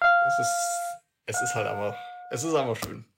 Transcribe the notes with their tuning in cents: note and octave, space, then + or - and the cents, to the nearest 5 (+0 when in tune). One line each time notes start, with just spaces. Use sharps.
F5 -10
F5 +45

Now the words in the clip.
es ist, es ist halt einfach, es ist einfach schön.